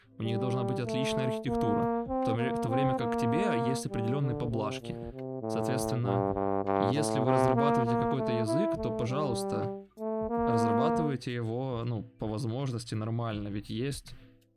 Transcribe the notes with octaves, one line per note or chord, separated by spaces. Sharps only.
G3
A3
A#3
C4
A#3
C4
A#3
G3
D3
C3
A#2
C3
A2
G2
G2
G2
A2
C3
A#3
A#3
A3
E4
A3
G3
A3
A#3